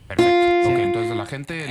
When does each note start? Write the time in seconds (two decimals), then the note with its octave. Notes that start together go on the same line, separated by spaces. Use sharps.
0.19 F4